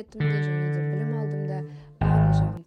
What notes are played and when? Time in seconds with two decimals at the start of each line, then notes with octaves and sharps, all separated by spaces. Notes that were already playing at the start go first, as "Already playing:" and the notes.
0.20 D3
2.01 G#1